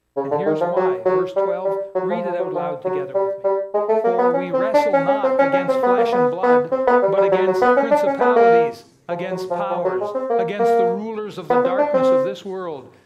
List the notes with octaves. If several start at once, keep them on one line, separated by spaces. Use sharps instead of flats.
C#3
D3
D#3
F3
F#3
F#3
G3
G3
F#3
F3
F3
F#3
F3
F#3
G3
G3
G#3
A3
A#3
B3
C#4
C4
D4
C#4
C#4
C4
C#4
C#4
C4
B3
A#3
B3
B3
C4
B3
G3
G3
F#3
F#3
B3
C#4
D4
C#4
B3
A#3
F3
F#3
F3
F3
F#3
G#3
C4
A#3
A#3
B3
C4
D4
C4